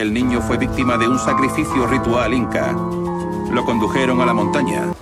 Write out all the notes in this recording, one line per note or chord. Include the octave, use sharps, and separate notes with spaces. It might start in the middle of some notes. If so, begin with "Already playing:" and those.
A2
E3
A2 C#6 D#6
A2
C#6
C6 D6
E3
D6
A2 B5 C#6
E3
A2
F3 B5 C#6
F3
G#5 A#5
G#2
A#5
G#2 A5 B5
A#5 C6
F3
B5 C#6
F3 B5
A#5 C6
G#2 A5 B5
F3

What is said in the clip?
el niño fue víctima de un sacrificio ritual inca. Lo condujeron a la montaña,